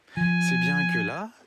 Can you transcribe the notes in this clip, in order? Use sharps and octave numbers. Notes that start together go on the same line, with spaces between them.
F3 G#5